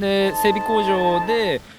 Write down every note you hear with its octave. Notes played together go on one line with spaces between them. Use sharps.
C4 D#4 A4 A5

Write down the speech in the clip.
で整備工場で